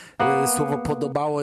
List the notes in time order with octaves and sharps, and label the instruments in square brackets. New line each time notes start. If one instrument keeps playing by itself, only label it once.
[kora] A#3 B3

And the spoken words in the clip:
y, słowo podobało